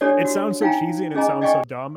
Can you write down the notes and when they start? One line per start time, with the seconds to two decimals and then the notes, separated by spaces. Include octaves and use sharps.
0.01 D4 G4 A4 C#5 D5
0.24 F#4
0.61 D#4 F5 G5 G#5 A#5
1.15 C#4 G#4 D#5 G#5 A#5
1.41 D5 D#5 G5 G#5 C#6